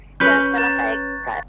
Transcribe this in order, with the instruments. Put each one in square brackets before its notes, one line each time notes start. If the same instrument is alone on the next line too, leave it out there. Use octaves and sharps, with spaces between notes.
[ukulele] C#4 B4 [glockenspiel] C#6 [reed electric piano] G6
[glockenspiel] A#5 F#6 A6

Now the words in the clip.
Dan setelah saya